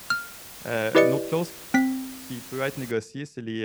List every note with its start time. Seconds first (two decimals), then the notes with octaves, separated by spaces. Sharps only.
0.10 F6
0.95 E4 G4 B4 D5 D#5 C#7
1.74 C4 B6